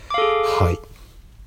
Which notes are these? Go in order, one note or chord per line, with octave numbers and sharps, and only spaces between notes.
G#4 A4 F5 D6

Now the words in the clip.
はい。